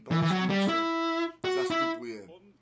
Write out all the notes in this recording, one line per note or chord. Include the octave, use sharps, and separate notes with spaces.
E3
E3
F#3
G3
E4
F#4
E4